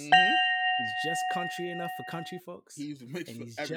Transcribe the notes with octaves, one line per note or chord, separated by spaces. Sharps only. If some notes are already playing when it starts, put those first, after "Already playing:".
F#5 A#6 F7